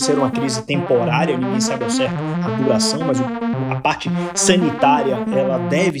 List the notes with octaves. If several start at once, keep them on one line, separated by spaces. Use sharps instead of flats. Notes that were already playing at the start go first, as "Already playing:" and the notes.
Already playing: C4
A#3
A3
F3
G3
F3
D#3
F3
G3
A3
A#3
A#3
C4
F3
D3
D#3
F3
A3
C4
C4
A#3
A#3
C3
F3
G3
A#3
C4
A#3
G3
A3
A3
G3
F3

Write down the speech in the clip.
ser uma crise temporária, ninguém sabe ao certo a duração, mas o a parte sanitária ela deve